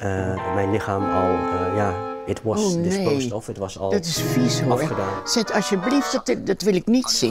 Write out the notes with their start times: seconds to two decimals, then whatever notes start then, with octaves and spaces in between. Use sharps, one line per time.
0.18 A#2 D4
0.37 A#4 E5 G5 A5 A#5 C6
0.98 C4 A4 G#5
4.16 B2 D3 E3 D#4 F4 G#4
4.90 A#3 C#4 D4 E4
5.25 G#4 A#4
5.46 B3 B4 D5
5.82 A3 C5 D#5 F#5
6.00 A#3 D5 E5 F#5 C#6